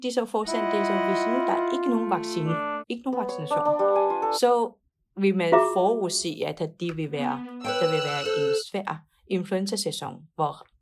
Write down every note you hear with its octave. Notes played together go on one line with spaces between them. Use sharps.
E4 F4 D#5 F#5
A3
D4
B3
C#5
D4
D4
G3
G#5
F4
A4
F4 F#4 G#4 E5 A#5 D6
B3
B4 C#5 G5 E6 F#6
A4 C5